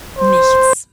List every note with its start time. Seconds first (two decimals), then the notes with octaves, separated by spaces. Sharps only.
0.19 C5